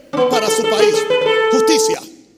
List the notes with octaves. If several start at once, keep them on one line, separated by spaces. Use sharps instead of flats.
C#4
B3
A4
A4
A4
G#4
A4
B4
B4
A4